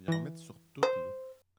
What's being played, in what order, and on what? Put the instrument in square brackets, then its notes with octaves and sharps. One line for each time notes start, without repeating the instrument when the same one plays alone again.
[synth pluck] E3 A#6
[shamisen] C5